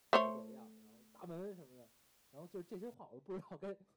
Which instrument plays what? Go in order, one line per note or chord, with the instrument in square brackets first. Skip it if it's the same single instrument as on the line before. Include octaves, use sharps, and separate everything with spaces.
[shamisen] A3 C5 C#5